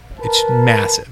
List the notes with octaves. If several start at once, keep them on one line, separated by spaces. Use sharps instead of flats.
A#4 B4 A5